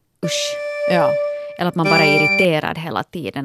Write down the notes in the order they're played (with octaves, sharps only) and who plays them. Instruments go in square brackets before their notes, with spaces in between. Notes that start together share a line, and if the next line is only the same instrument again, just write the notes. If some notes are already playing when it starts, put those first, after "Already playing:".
[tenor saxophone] D5
[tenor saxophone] G3 [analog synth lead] D7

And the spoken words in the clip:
usch. Ja. Eller att man bara är irriterad hela tiden.